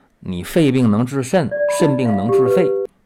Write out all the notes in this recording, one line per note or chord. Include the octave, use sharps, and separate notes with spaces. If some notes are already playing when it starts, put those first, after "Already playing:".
D5
B5
D#4
F5
G4
B4